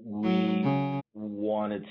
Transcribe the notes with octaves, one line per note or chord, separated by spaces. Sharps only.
F#3
C#3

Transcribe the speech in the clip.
we wanted